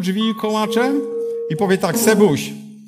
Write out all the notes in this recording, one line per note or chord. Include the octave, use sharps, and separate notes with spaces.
C#6
A#4
A#4
F#5
A#3
G#3 G#5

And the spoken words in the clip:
drzwi i kołacze i powie tak, Sebuś,